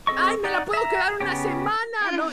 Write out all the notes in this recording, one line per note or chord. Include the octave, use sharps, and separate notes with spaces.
C4 G#4 A4 D#5 C#6
D#4 D5 F#5
E5 A#5
C#3 B3 C#4 G4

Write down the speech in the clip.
ay, me la puedo quedar una semana, ¿no?